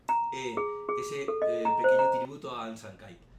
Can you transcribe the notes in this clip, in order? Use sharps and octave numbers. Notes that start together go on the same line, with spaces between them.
A#5
G#4
G#4
A4
D#5
A#5
C5
A#5